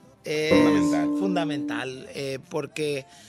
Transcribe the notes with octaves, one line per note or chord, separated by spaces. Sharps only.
D4 A#4 C5